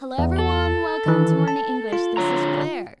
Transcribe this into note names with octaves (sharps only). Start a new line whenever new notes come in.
E2
A4
D#3 E3
A5
F4
D3 C#5 A#5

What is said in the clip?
Hello everyone, welcome to Morning English. This is Blair.